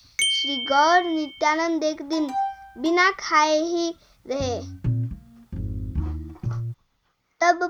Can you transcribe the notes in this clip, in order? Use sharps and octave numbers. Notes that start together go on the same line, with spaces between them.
C#7 G7
B5
G5
C6
F#2
A#2 C4
A#3
G#1 F2
D#2 E4
A#2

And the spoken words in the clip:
श्री गौर नित्यानंद एक दिन बिना खाए ही रहे। तब